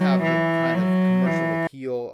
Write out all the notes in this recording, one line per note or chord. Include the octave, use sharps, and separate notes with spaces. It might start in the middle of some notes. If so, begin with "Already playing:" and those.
Already playing: F#3
E3
F#3
E3